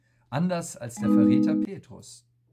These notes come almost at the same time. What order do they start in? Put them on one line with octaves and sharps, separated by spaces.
G#3 B3 D#4 B4